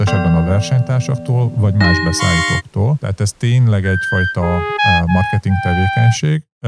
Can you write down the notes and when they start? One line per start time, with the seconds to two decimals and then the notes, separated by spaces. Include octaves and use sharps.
0.07 E3 B3 D5
1.81 D#4 G4 A#6
2.20 F5 C6 C#6
3.86 G6
4.41 G#4
4.78 G#5
5.08 G#5
5.49 G5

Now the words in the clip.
esetben a versenytársaktól, vagy más beszállítóktól. Tehát ez tényleg egyfajta marketing tevékenység,